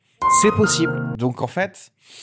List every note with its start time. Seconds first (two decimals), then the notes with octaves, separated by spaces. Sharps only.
0.21 C3 D#3 A#3 C6
0.43 D#6
0.64 F6
0.85 F6